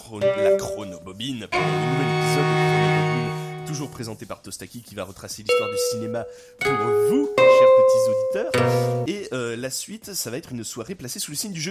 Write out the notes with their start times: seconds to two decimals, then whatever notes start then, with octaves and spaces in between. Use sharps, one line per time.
0.21 G3
1.52 D#3 F#4
5.49 B4
6.61 G#4 F#5
7.38 C5
8.54 B2 A#3